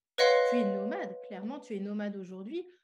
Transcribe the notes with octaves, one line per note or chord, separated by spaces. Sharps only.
B4 C#5 D#5 F5 F#5 C6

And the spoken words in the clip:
tu es nomade, clairement, tu es nomade aujourd'hui.